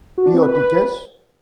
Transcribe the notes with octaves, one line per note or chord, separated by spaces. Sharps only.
F#4
D4
C4
B4